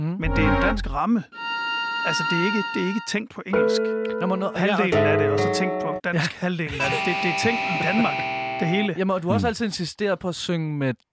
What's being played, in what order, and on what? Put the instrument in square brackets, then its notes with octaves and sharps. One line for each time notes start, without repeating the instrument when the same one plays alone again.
[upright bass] F1 F4 [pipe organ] C4 C#4 A#4
[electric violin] A#5 F6
[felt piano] A3 B4 F6
[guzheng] G#2 [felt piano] A4 E5
[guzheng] F#3
[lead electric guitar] E4 G4